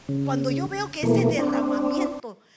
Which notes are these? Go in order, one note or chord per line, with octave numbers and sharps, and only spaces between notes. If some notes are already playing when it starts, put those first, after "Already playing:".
C#3
B2 E3 A3 A#3
C4 D4